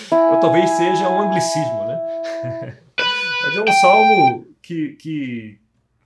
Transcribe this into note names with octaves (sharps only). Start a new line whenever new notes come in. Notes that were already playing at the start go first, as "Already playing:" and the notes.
E4 G#5
B4
G5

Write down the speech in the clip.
ou talvez seja um anglicismo, né? Mas é um salmo que, que,